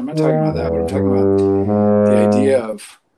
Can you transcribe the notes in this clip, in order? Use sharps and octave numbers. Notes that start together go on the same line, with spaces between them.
D#3
E2
G2
G#2